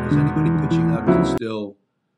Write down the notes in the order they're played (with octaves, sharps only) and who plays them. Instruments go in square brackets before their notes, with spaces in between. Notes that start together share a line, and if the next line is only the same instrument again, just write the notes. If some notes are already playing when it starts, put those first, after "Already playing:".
Already playing: [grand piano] E2 B2 G#3 B3
[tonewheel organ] D3
D#3
E3
D#3
E3
[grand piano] D2 C#3 F#3 B3 E4 [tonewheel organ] F3